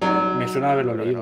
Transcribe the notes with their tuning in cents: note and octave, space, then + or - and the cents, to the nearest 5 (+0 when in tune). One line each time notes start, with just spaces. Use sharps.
F#3 +0 D#4 +0 D5 -40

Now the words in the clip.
Me suena haberlo Pero leído.